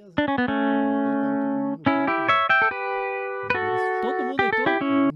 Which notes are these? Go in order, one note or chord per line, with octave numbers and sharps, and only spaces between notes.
D4
C#4
B3
A3 C#4
C#4 E4
E4 G4
C#5 E5
E5 G5
A4
G4 B4
B4
F#4 A4
G4
A4
E4 G4
C#4 E4